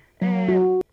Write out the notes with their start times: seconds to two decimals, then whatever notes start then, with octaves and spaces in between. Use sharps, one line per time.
0.21 F#3
0.48 F#4